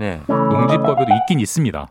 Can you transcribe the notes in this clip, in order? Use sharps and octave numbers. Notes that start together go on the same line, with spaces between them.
C#3 E3 A3 C#4
D5
D#5
E5
F5
F#5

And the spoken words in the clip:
네. 농지법에도 있긴 있습니다.